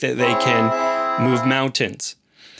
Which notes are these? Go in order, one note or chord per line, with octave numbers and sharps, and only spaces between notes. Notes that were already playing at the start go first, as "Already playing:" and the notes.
C4 E4 G#4 C#5
C4 E4 G#4 E5
C4 E4 G#4 F5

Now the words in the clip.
that they can move mountains.